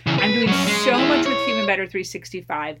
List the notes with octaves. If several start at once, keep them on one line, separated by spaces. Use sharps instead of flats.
C#3 E3
B4
F#3 C#4
G#3
E4 G#4
C#5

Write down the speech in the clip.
I'm doing so much with Human Better 365.